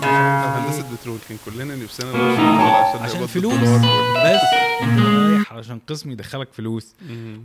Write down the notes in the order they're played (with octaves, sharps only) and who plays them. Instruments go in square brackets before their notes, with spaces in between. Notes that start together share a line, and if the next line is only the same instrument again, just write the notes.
[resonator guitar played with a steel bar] C#3
[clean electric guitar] B2 A#3 B3
[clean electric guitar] A2 D#4 A#5 [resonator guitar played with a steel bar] E3
[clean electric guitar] C#5 [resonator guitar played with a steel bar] G5 A5 A#5
[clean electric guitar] A#2
B4
E5
F#5
A#4
A#2
G#3